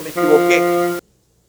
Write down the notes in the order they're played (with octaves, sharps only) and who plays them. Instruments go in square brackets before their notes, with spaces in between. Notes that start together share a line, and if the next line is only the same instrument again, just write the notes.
[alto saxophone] F3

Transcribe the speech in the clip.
me equivoqué.